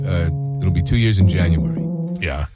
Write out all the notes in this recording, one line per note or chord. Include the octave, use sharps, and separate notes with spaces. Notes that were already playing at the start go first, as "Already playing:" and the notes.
Already playing: C#3
F3
D3
E3
E3
E3
F3
E3
F3